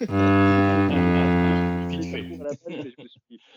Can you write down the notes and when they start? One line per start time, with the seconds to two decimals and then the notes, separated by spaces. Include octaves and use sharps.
0.11 G2
0.93 F2